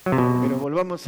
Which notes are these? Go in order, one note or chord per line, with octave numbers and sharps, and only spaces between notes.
F#3
C3
B2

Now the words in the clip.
Pero volvamos